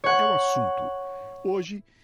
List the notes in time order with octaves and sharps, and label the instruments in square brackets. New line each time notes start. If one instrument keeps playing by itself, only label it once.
[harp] C#5 F#5